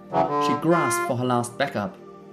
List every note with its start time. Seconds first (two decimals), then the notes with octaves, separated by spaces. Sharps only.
0.12 C#3 E3 F#3
0.27 D3
0.70 F4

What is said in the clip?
She grasped for her last backup.